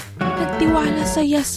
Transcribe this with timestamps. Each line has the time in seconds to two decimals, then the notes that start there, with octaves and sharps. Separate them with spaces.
0.21 F#3 F#4
0.37 F#3
0.53 A3
0.68 A3
0.84 F#3
1.01 F#3